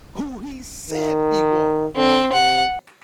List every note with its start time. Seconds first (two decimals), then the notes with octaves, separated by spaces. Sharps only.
0.90 D#3
1.96 D3 C4
2.33 C3 F#5